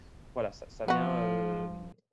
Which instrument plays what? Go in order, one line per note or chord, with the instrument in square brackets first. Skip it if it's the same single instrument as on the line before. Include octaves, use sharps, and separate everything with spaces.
[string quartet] F3 [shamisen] B3 F#4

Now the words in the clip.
voilà, ça, vient, euh,